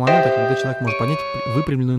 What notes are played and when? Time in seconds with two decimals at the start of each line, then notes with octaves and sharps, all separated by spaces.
0.07 B3 G4 C5 D#5 E5 G5
0.87 C#5 D7 D#7